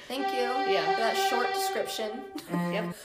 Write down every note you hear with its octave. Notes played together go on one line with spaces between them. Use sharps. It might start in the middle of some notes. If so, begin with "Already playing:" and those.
G4
F3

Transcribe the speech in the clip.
thank you Yeah. for that short description Yep.